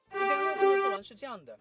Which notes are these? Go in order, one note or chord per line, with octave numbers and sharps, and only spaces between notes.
G4
G4